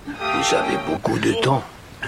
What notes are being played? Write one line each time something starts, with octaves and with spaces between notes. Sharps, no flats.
A3 G4 A4 F5 G5 D#6
A#3 C#4 G5